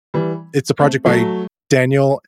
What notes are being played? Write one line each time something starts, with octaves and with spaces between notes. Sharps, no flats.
E3 G3
A3 C4
F#3 A3